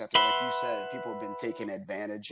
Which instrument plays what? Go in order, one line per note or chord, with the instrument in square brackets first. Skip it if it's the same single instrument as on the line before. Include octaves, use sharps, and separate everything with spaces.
[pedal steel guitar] B4 E5 F#5 B5 C6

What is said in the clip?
out there, like you said, people have been taken advantage